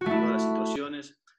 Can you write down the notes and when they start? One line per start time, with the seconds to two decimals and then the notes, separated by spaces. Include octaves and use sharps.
0.01 F#4
0.06 A3
0.11 E4